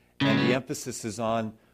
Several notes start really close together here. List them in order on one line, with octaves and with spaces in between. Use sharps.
C#3 G#3 C4 F#3 B3